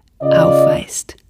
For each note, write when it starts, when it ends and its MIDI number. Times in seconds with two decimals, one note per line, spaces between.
0.21 0.73 49
0.21 0.73 65
0.21 0.73 74
0.21 0.73 75